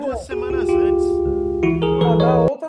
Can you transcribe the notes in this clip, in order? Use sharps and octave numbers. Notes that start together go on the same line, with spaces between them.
C#2
F#4 G#4
C#2 F4 G4
F4 G4
C#2
C#2
E3 E4 F#4
G#4 A#4
E3 A4 B4
C#5 D#5